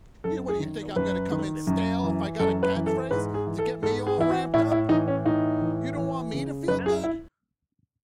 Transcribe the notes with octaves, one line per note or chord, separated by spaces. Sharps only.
F#2 A4
G#4
D#3
F#2 B4
D#3
F#2
E3
F#2 A4
B4
E3
A4
G#2 B4
G#4
E3
A4
G#2 A4
G#4
E3 E4
F#4
A2 E4
E4
E3 D#4
C#4
A2 D#4
E3
E3
C#3
F#2 B4
G#4
E4